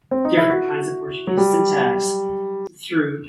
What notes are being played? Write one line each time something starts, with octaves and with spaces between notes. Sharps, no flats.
C4
D#4
E4
F#4
F#3
G3